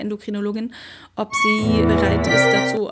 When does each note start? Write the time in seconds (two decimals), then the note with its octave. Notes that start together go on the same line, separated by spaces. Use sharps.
1.32 C#6
1.61 E2 A2 E3
2.26 C3 A#4 D5 G5 B6